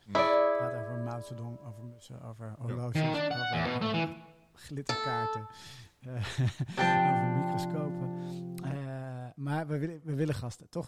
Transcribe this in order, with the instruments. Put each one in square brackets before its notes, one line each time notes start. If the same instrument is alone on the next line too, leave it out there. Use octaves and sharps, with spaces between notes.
[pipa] E4 [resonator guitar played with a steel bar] G#4 C#5 D5
[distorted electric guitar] D#3
D4
F#5
E2
B2
A3
E3
[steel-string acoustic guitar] A4
[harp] C3 F3 [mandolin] D4 G5 A5